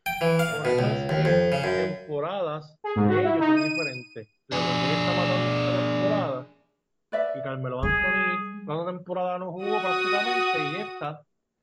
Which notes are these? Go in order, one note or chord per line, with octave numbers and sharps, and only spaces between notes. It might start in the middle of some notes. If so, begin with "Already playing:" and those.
G5
E3
F5
B2
C#2
D#2
F2
C#3
F#2
G#4
G#2
F#4
E4
D#4
D#7
D#7
D4 G#4
B4 D5 E5
G3 G#4
F#4 D#6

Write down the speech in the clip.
sea, Por eso es que temporadas de ellos son diferentes. LeBron James está matando esta temporada y Carmelo Anthony la otra temporada no jugó prácticamente y esta,